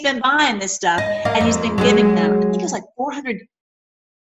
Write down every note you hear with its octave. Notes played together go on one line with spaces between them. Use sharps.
D#5
A#3 D#5 F5
F2
F#3 G#3 G#4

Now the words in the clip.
been buying this stuff and he's been giving them. I think it was like four hundred